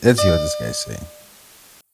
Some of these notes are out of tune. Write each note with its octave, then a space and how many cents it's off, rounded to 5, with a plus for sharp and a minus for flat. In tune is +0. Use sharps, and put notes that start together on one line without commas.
D5 +40